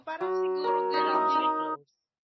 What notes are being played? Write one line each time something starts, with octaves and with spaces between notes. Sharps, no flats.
F#3
A#4 C#5
D#4 D#5
E4 A#5 D#6
D#4